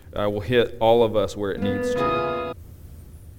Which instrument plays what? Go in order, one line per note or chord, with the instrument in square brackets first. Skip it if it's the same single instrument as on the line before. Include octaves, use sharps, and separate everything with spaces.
[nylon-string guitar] A#3 B3
[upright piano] C#3 E4 G#4 [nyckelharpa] F4 D#6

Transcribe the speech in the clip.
uh, will hit all of us where it needs to.